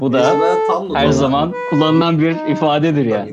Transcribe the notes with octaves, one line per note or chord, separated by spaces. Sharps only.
A4
D#2
D#2
B4
D#4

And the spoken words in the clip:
Bu da tam not her alan. zaman kullanılan bir ifadedir yani.